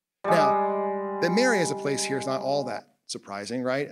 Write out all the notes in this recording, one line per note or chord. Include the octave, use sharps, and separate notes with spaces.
G3 G#3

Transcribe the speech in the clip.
Now, that Mary has a place here is not all that surprising, right?